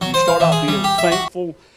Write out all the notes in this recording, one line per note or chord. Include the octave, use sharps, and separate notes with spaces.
F#3
C5
F5
E3
G#4
G3
G4
E5
F#4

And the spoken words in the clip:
You start out being thankful,